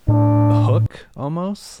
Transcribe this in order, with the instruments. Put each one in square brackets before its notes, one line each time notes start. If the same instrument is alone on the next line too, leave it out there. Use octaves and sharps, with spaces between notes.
[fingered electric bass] A2 [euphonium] D4